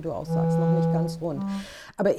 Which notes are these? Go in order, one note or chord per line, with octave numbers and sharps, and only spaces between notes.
E3
G3